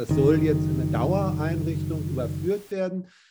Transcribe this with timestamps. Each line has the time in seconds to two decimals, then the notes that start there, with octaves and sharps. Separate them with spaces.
0.09 F#1 D#3